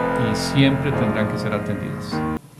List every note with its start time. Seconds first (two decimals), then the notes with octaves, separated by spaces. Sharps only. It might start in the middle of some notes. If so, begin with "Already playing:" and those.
Already playing: F1 F2 F3 B4
0.92 A#1 G#2 F3
2.12 D#2 D#3